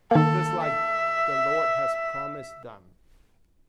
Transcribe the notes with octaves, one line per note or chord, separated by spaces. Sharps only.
D#3 A#3 A4
E5